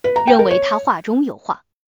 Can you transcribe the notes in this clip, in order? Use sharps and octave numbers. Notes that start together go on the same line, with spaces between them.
B4
A#5
G5
A#4
C#5